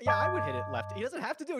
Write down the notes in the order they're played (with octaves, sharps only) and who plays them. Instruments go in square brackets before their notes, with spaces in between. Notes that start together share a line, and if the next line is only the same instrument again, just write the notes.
[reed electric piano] G2 D#5 A5 D6 G#6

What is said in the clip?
yeah, I would hit it left." He doesn't have to do it.